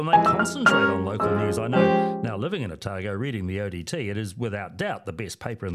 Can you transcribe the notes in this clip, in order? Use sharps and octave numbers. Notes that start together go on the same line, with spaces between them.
F2 E3 G#3 G#5
E6
F6
G#3 C#4 G4 A#4 C#5 F6
F2 C#3 F3 G#3 E6
F3 G#3 C#4 G4 C5 G5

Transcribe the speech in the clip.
and they concentrate on local news. I know now living in Otago, reading the ODT, it is without doubt the best paper in